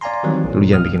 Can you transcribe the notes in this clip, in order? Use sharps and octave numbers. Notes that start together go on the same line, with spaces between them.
D5 F5 G#5 A#5 C6
D#3 E3 F#3 G3 C4
A#1 A#2
F2 E3 D#6 F6